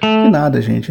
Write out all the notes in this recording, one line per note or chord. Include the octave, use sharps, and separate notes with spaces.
A3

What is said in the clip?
Que nada, gente.